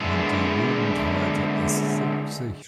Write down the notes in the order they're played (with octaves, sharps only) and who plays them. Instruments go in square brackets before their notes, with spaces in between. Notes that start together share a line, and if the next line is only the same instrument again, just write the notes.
[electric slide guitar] D3 G#3 B3 D4 E4 G#4